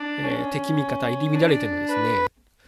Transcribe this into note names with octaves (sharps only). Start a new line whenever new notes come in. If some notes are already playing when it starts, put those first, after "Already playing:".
Already playing: D4
C#4
D4
B4